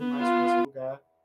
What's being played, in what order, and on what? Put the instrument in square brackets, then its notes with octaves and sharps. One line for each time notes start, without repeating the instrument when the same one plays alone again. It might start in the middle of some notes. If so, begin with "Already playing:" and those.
Already playing: [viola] B3
[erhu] F4